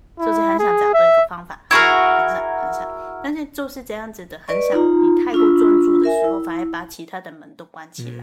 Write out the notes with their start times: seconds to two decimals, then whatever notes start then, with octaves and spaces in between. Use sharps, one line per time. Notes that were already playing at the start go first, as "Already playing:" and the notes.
0.20 E4
0.59 G#4
0.94 E5
1.71 E4 F#4 G#4 A#4
4.48 B4 D5 D#5 C#6
4.72 D#4 F4 A#5
5.33 D4 F4 C#6 E6
6.04 A#4 E5 G#5
6.24 E4